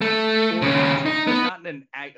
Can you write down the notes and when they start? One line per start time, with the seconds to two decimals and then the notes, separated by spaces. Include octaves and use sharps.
0.01 A3
0.62 D#2 C#3
1.06 D#4
1.27 B3